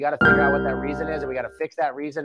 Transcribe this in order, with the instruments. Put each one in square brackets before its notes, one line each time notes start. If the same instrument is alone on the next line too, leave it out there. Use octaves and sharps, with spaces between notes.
[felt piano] C2 [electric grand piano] F6 G6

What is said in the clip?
got to figure out what that reason is, and we got to fix that reason,